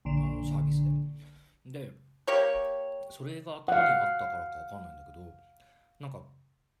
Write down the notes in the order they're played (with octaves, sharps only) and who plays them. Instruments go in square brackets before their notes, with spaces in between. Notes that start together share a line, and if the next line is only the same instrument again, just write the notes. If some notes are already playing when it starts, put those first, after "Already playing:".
[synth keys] A#1 D3
[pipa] A#3 G4 C#5
[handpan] F5 F#5